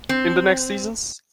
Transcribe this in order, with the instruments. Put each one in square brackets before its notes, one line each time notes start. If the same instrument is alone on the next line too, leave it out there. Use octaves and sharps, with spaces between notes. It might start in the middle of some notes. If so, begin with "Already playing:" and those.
[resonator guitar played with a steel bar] C4